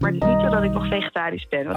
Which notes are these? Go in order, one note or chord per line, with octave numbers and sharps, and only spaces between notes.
C#3 E3 F3
B1 D#3 G3 D#4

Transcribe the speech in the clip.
Maar het is niet zo dat ik nog vegetarisch ben.